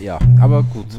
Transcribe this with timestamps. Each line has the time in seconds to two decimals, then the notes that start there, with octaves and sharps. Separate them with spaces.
0.21 B2 G3